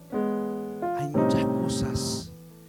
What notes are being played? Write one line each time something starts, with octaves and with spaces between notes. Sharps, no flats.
G#3 B3
F4
A2 C3 G3 C4 C#4 D#4